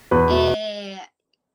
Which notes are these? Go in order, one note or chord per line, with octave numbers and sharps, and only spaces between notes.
E2 B4
B2